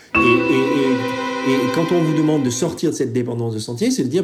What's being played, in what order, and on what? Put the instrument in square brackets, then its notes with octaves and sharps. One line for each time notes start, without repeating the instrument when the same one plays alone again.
[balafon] A3 E4 C#6 [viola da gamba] C4 G4 C5 [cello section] B4 [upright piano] E7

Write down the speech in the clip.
Et, et, et, quand on vous demande de sortir de cette dépendance de sentier, c'est de dire